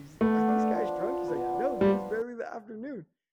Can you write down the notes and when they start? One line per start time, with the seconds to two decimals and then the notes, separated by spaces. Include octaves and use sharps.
0.21 A3 B3
0.48 D4
0.75 F3
1.01 F3
1.28 B3
1.54 D4
1.81 F3 G3